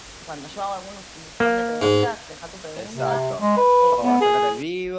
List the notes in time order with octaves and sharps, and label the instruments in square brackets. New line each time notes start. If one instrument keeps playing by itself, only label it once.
[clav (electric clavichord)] A#3
[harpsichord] G#2
[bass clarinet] C3
G#3
B4
B3
G#4